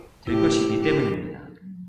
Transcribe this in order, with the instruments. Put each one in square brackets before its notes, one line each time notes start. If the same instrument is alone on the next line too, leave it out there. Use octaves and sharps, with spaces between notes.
[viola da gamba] A2 G4 [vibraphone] E4
[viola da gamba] G4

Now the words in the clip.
될 것이기 때문입니다.